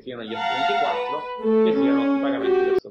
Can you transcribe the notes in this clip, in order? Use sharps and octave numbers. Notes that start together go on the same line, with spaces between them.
F5 F#5 A5 A#5
B4
A3 A4
C#4
F#4 G4